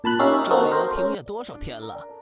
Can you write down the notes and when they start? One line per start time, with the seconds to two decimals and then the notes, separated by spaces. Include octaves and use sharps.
0.04 A#2 A5 B5 F#6
0.19 C#4 D#4 G4 A#4 E5 F5
0.39 D#4
0.51 A#3 C4 D#4 F#4 A4
0.72 A#4 C5
0.98 C#4